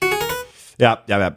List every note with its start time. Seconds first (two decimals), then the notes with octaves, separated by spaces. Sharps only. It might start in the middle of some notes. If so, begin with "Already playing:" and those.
0.02 F#4
0.12 G#4
0.21 A#4
0.29 B4